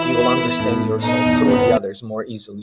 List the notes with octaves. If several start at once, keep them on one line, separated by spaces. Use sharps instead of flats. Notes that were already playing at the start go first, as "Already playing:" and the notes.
Already playing: E3 E4
B3
B3
A2
A2
B2 D#4
E2
G1 B3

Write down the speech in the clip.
You will understand yourself through the others more easily.